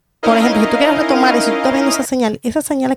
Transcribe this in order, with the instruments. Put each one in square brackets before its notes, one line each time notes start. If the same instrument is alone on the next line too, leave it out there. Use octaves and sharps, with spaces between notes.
[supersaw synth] C#4 D#4 E4 A#4 D#5 F5